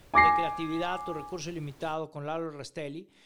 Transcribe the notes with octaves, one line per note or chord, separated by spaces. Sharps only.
G#5 D6 A#6 C7